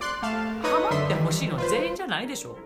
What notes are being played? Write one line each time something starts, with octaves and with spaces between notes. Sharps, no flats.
D5 C6 F#6
A3 F5 A5
D#4 B4 C#5 D#5 D#6
F#2 D3 D4 E5 C6 B6
D#3 E3 G3
F4 B4 C5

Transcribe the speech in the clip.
ハマってほしいのは全員じゃないでしょ？